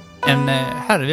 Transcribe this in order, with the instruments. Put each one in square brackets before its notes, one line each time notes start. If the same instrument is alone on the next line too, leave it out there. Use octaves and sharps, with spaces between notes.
[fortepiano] B3 B4